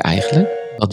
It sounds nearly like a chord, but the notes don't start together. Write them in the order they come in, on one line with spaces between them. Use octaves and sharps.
F5 F#5 C#5 A#4